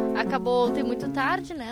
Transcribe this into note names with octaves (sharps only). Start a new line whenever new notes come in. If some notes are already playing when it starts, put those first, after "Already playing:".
Already playing: A3 C4 F#4
F#3
A3 C4 F#4
C#3